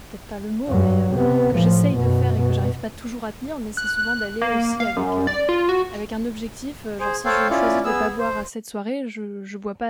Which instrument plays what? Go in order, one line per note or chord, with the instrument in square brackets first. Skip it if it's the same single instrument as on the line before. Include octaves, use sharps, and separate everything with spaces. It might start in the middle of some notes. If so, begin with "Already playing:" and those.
[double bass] G2 F#3
C3 B3
A2 F3
F#2 B2
B2
[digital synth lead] F#6
A#3
F5
F#2
D5
F4
F#4
[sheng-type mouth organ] G#4 C5
A4 C5 C#5 F5 G5
C#4 E4 F4 D5
B3 G#4 E6
C5